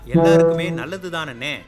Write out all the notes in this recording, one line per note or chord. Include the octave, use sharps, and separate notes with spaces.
E3